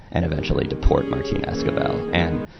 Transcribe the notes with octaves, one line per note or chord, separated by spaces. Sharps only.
D#3 G#3 B3 G4
G3 C#4 G#4
E3 A#3 C#4 G#4
D#3 G#3 B3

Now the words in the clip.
and eventually deport Martin Esquivel. And